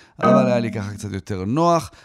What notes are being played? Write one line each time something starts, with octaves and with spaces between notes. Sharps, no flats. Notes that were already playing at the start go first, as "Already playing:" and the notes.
G3 A#3 A#4